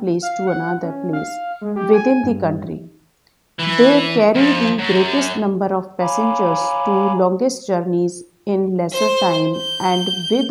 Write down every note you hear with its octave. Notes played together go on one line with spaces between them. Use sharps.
F5
F#5
C#4
F5
G#3
G4
G#5
G2
E3
F2
F#2
C#5 F5 G#5 A#5 B5 D6
C5
G6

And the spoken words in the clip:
place to another place within the country they carry the greatest number of passengers to longest journeys in lesser time and with